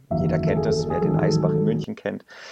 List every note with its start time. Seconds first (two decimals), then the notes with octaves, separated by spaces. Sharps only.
0.11 F#1 E2 D#3 F#3 E5
0.47 A4
0.56 G#4
0.68 A4
0.79 A4
0.90 G#4
1.01 A1 G#2 D#3 F#3 A4
1.25 A4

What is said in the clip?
jeder kennt das, wer den Eisbach in München kennt,